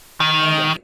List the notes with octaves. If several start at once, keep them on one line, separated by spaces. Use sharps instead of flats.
D#3